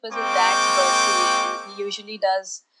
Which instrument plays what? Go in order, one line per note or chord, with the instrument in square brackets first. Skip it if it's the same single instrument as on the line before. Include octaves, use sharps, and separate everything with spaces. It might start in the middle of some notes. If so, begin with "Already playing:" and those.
[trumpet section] G#3 A#3 C4 G5 C#6 D6